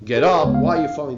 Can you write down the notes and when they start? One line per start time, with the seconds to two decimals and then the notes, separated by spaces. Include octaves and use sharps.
0.16 G#4
0.26 A4
0.34 B4
0.43 D2 C#3 G#3 B3 C#5
0.54 F5
0.65 D5
0.76 F5